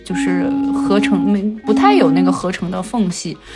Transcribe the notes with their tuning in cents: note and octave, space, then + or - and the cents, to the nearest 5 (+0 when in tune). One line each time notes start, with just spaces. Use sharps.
C#4 +0
C#4 -45